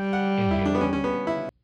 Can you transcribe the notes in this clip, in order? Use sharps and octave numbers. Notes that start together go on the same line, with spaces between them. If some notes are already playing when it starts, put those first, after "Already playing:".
Already playing: G3 G5
F#5
E4
D4
B3
C#4
C#4
B3
E4